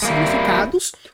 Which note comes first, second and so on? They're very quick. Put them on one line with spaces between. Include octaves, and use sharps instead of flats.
G#3 A#3 G3 E4